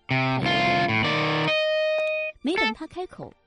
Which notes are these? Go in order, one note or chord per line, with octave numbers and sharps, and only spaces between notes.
C3
C2 F4
A2
D#3 D5
D#5
A4